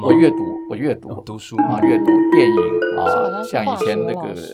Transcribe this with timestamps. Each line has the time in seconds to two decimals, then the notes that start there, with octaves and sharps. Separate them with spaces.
0.09 E4
1.58 D4
1.82 E4
2.08 E4
2.32 F4
2.57 A4
2.82 C5
3.06 B4
3.81 A4